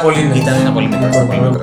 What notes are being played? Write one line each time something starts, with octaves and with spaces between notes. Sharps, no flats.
C3 D#3 G#3 G#5
A5
C3 D#3 G#3 G#5
C3 D#3 G#3 E5
D#5
E5
C3 D#3 G#3 D#5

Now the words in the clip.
πολύ, ναι. ήταν, ήταν πολύ μικρός. Ήταν πολύ, μικρός.